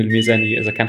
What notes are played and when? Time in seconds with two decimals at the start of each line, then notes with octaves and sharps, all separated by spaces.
0.10 A#6
0.18 F#7
0.25 C7
0.33 E7